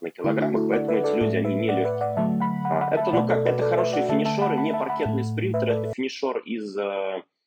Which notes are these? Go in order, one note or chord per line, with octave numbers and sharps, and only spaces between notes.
D3 A3 E4
D4 F#4
E4 A4
D5 F#5
B4 E5
A4 D5
A2 A3 A4 D5
B4 E5
D5 F#5
B4 E5
D5 F#5
D3 F#3 A3 E5 A5
F#5 B5
F#5 B5
F#5 B5
E5 A5
B2 A3 D5 F#5
A4 D5
F#4 B4
A4 D5
B4 E5
D5 F#5
D3 A3 E5 A5
E5 A5
F#5 B5
F#5 B5
E5 A5
F#5 B5
A2 A3
B4 E5
A4 D5